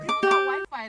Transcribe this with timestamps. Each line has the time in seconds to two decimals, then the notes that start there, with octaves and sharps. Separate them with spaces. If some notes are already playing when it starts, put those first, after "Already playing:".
Already playing: D#5
0.09 D6
0.23 G4
0.31 D6